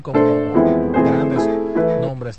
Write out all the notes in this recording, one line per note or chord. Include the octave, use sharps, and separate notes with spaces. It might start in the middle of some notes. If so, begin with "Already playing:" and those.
A3 D4 A4 C5
F2 E3 G#3 B3 E4
E3 A3 C4 G#4 C5
A3 E4 G#4
E3 A3 E4 B4